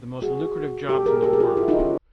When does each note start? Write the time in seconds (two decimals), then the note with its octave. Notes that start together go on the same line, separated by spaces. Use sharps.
0.22 F#4 G#4
0.89 G4 A4
1.06 G#4 A#4
1.22 G4 A4
1.33 G#4
1.40 F4 G4
1.57 E4 F#4
1.68 D#4 F4
1.79 C#4 D#4